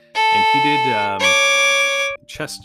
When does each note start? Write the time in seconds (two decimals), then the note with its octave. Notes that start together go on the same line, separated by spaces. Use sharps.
0.15 A4
1.20 C#5 D6